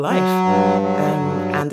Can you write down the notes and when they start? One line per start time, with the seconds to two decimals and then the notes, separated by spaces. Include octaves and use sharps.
0.09 F#3
0.45 G2
0.82 F#3
1.18 G2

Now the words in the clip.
life. Um, and